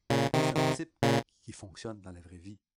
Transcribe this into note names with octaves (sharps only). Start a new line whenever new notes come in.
A#2 C#3
C3 D#3
C3 D#3
A#2 C#3